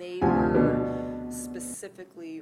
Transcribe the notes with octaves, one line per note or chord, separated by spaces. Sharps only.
D2 C3 F3 G#5
B2 B3 D4